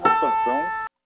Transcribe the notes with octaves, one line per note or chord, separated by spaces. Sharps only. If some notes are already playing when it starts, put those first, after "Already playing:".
A4